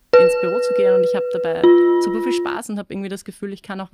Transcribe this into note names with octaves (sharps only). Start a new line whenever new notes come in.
B4
F4